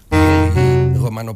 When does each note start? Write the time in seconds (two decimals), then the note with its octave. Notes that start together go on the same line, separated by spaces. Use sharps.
0.12 F2 D#3
0.56 C3 F#3